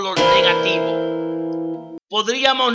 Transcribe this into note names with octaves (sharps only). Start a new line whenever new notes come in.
E3 A#3 E4 A#4 C5 D5